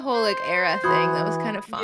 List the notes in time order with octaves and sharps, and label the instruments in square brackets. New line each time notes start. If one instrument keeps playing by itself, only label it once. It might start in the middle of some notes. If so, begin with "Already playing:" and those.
[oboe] C5
[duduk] E3 [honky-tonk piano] F#4 [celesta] B5 D#6 G#6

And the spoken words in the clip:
whole like era thing. That was kind of fun.